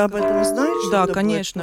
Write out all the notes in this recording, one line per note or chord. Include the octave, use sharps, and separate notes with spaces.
D4 G4 E5 B5 C6
F4 A4 A#4 A#5 C#6 D#6
G4